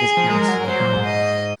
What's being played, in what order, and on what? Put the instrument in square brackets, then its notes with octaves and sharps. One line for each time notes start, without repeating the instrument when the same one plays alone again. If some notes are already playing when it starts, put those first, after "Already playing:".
Already playing: [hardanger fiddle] G#4
[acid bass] F3
[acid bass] G#3 [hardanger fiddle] A#4
[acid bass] F#3
[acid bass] F#3 [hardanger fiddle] C5
[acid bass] A#2
G#2
[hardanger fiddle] D#5